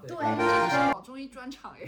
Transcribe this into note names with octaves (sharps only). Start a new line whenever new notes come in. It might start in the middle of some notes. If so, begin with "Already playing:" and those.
A2 D4
F4 A#4 G5
C#4 D5 F5